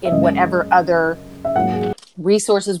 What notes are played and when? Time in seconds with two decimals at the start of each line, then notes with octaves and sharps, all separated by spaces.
0.05 E5
0.12 F#2 C#3 G#3 D#5
1.45 E5
1.56 G#2 F#3 A#3 F#5
1.74 G#4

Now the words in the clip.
in whatever other resources